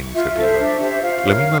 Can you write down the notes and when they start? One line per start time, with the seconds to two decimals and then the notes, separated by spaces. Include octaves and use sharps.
0.14 F4 E5
0.36 A4 C5
0.58 D4
0.81 G4 C5
1.02 F4 F5
1.24 A#4 C#5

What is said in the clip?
iniciativa. La misma